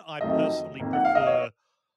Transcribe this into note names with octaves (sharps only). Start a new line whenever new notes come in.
F2 D#3 F#3 A3 D#5
F2 D#3 A#3
F#5
F5
D#5
C#5